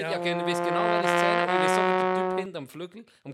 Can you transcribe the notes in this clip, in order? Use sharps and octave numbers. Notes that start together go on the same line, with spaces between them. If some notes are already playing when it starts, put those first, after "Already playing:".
F3
F3
F#3